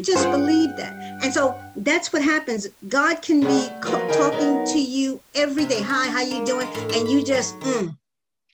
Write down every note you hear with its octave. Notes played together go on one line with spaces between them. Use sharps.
G2 C#4 F4 G#4 C5 F#5 G5
C3 G3 C#4 G#4 D#5 F#5
A3
F3 F#3 A#3 B3 F4 F#4
D3 D#3 D#4 A#4 G5 G#5
F#3 B3 D#4 A#4
C3
C#4
D4
D4
A#3
A#4
G#3
A2
G#2
B5
F#3
D#3